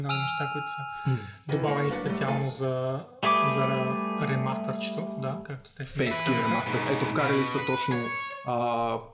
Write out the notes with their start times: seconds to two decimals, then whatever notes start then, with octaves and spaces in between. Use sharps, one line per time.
0.09 G#5 E6 F6 D#7 F7
1.49 E2 B2 D#3 E3
1.67 A#3 A#4 C#5
1.88 F#3 A#3 B3 D4 F#4
2.06 F#3 G3 A3
2.27 D#3 A3 A4 F5 G#5
3.23 G3 A3 G#4 B4 D6
6.07 B4 E5
6.67 G#2 B2
7.19 B2
7.58 B4
7.92 C#5